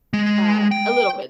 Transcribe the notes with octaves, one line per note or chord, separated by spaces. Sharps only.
G#3
G5